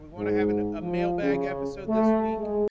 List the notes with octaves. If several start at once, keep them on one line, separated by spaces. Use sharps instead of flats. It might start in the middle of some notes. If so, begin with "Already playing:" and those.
G#2
F3
C#3
A3
G#3